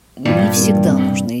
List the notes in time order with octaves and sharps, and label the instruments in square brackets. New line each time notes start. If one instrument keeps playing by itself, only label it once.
[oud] G2 [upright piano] A#2
[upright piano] G3 A#3
C3